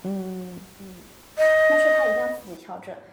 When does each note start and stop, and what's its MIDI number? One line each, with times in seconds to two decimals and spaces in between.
1.38 2.33 75